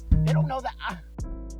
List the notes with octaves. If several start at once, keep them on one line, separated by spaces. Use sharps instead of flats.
D#3